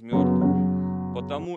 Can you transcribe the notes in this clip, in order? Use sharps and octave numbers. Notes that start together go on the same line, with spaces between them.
F#2 C#3 F#3 B3
F#2 C#3 F#3